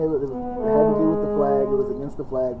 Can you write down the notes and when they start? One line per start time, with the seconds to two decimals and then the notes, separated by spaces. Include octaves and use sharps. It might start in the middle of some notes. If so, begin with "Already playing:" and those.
0.30 B3
0.59 A3
0.87 G#3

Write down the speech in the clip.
It, was, it, was, it had to do with the flag. It was against the flag.